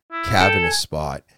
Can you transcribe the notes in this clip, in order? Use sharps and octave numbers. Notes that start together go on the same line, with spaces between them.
E4
A4 G5
G#5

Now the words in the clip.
cavernous spot